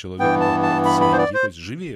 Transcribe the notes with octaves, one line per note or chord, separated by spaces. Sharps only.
G2 E3 B3 G5
A5
A5
B5
B5
C5
D5
C5